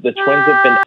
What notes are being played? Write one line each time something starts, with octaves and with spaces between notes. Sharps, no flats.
G4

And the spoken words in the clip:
the Twins have been